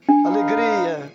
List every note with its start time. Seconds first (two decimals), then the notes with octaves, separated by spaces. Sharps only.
0.09 D4
0.24 D#4 B4 F5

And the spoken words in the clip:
alegria.